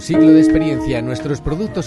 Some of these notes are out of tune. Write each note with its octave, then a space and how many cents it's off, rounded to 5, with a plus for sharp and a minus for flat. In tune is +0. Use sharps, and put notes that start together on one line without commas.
D#4 +15 A4 -20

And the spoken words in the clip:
siglo de experiencia, nuestros productos